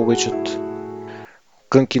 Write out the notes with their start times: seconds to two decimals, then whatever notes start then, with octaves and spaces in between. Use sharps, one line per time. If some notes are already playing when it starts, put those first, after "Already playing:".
Already playing: A2 G#4 A4
0.09 F#4
0.32 E4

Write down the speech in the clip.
обичат, кънки